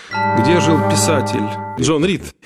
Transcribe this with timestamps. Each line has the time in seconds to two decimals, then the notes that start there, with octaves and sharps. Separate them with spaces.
0.11 G#2 G3 A5 F6 B6